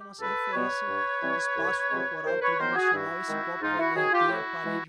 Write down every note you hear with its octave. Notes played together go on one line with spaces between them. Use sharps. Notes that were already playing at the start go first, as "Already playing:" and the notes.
Already playing: G4
C#2 A4 B4
B2 G3 B3 B4 C#5
G2
E3 G3 C4
C2
C3 F3 G#3 C4
D#2 A#4 C5
B4 C#5
D#3 F#3 B3 A#4 C5
G4
F#4 G#4
G2 E4 F#4
D#3 G#3 C4
G#2 D#4 F4
E4 F#4
D#3 F#3 F#4 G#4
F4 G4
A2 E4 F#4
E3 G#3